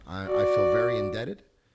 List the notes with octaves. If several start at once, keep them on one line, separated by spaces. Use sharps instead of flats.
F#4 D5